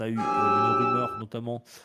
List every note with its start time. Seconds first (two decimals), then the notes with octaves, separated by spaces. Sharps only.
0.18 A#1 F#3 G4 G#5 E6